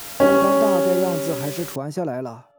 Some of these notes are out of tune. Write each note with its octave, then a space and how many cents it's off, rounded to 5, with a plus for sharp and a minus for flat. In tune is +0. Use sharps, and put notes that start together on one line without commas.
G3 -5 C#4 +0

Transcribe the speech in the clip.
但大概样子还是传下来了。